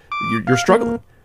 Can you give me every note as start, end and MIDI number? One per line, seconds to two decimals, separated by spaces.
0.12 0.37 86
0.47 0.64 77
0.68 0.96 58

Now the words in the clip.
you're, you're struggling.